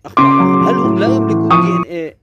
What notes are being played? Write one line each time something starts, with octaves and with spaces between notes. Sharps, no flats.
C#3 C6 D6
F#3
F#3
A2
A2
E3
F3 C#6 D#6